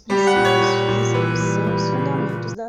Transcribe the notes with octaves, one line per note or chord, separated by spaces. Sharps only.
G3 G4
F#5
A#2
C#5
A#2
A#2
E3 B4
G3
G3
C#3
A#2